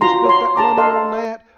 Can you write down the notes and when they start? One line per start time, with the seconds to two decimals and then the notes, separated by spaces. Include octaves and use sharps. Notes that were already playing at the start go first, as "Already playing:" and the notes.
0.01 F4 F#4 A#5 C6
0.25 C#5 C6
0.56 G#4 A5 A#5 D6
0.78 A4 D#5 F5 C6